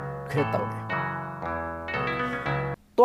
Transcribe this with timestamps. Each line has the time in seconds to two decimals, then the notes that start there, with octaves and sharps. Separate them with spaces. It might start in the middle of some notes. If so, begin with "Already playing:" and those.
Already playing: C#2 C#3 F#3
0.37 A2 E3 A4
0.89 F#2 C#3 E3 F#4
1.42 E2 E3
1.88 F#4
1.94 C#2 B2 F#3 A4
2.07 E4
2.19 B3
2.33 C#4
2.46 C#2 C#3 F#3 E4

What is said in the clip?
그랬다고 그래요. 또